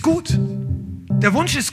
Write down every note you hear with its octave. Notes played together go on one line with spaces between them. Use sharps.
C3 G3
F2
C3 G3